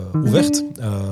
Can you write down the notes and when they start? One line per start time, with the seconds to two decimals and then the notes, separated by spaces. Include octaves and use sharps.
0.14 D#3
0.26 G#3
0.37 D4